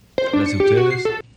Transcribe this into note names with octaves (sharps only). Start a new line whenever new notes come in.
C5
D4
C#7
G4
F#4
C7
A4